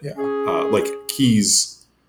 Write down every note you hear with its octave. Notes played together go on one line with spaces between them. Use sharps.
C#4 G#4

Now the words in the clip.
Yeah. Uh, like Keize,